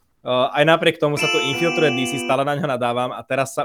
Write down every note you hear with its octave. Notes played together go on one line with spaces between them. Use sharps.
E4 F4 A4 D7 E7 F#7
B3 F4 G4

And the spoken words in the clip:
Uh, aj napriek tomu sa tu infiltruje DC, stále na ňo nadávam a teraz sa